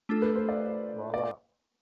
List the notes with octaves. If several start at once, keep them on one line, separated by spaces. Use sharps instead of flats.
A3 D4 F4 A4
B4
C5
D5
D5